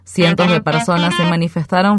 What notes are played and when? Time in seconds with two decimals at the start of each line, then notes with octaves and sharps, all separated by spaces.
0.22 G3
0.40 G3
0.48 A3
0.72 A#3
0.97 D4
1.11 F4
1.23 D#4